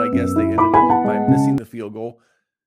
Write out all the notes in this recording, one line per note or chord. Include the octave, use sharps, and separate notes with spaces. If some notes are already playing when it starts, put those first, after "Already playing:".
Already playing: B3 E6
F#2
E4
E4 B5 D6
G#5 B5
B3
F#5 A5
G#3
C#3